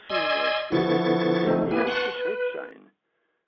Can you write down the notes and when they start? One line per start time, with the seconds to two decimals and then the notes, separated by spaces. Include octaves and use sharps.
0.10 D5 D#5 G#5 C6 E6 G#6
0.72 D3 F3 B3 E4 C#6 A6
1.47 D3 F3 A3 C4 D#4
1.71 A#3 B3 E4 G4 B4 G#5
1.87 B4 F#5 A5 C6 C#6 F#6
2.15 B4